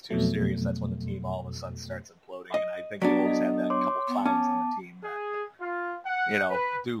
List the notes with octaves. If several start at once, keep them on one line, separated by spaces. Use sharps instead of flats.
F2 B2 F#3 A3
D#5
F#3 B3 D4 D5 B6 D7
A4 D#5
C#5 C6 D6
B3
C#4 A5 D6
G#4
F4
F#5
B4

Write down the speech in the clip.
too serious, that's when the team all of a sudden starts imploding. And I think you always have that couple clowns on the team that, you know, do